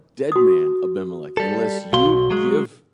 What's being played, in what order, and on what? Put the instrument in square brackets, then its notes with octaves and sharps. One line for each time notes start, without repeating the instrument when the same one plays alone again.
[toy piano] F#4 D#6
[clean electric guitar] G3 A4
[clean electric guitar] B1 C6 [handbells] F#4 [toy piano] F5
[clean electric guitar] F#3 G#3